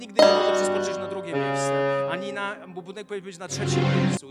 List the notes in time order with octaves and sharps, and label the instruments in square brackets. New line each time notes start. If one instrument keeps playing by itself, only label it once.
[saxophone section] G2 F#4 [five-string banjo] G3 D#5
[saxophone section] C#3
[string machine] G2 C#3 F#3 C4 F4